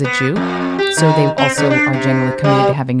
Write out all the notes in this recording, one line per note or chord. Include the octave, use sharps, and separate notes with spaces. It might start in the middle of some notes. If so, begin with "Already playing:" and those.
B3
F2
G4
D#3
C4
C#3
D4
C3
G3